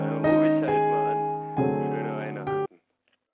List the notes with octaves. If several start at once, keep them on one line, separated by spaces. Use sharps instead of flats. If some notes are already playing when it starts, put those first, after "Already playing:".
Already playing: D#3 G#3 C#4
D#4 D#5
G#4 G#5
D3 F#3 A3 C4 G#4 G#5
G4 G5